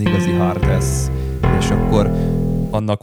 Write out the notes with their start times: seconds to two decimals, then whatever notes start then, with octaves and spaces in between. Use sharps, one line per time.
0.06 F3
0.62 C2
1.43 E1